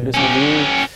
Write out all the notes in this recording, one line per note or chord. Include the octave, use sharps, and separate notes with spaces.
C#4 G4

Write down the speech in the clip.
그래서 늘